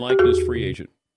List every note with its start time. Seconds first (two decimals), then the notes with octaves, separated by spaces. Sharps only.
0.10 G4
0.19 E2 F#4 G#4
0.56 C3